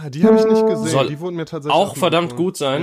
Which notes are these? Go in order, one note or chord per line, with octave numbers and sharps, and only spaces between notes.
A3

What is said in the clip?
Ah, die habe ich nicht gesehen. Soll die wurden mir tatsächlich auch verdammt gut sein.